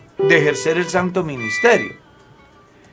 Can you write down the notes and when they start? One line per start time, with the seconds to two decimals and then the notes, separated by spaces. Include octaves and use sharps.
0.19 G4 B4
1.37 D6 B6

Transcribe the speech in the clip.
de ejercer el santo ministerio.